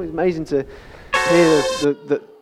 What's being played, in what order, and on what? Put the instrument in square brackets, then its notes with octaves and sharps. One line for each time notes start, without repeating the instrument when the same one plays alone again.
[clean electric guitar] F#4 A4 C#5 [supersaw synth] C5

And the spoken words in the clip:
It's amazing to hear the, the, the